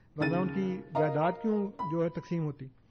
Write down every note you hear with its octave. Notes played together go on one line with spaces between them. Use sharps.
D#2 C#3 A6 D#7
A#4 D#5 F5 A#5
B5